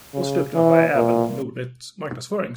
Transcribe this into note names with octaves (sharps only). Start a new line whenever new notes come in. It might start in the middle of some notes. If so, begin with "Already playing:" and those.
C#3
E3
A#2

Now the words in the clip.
Och slutligen har jag även Nordnet marknadsföring.